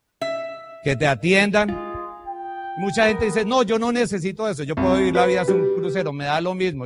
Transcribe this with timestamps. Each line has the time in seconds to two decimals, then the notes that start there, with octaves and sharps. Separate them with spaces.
0.21 E5
1.69 G#3 F4
2.27 G5
3.03 B3 A#4
4.77 C2
5.15 B4
5.48 G3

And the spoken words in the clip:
Que te atiendan, Mucha gente dice, no, yo no necesito eso, yo puedo vivir la vida sin un crucero, me da lo mismo.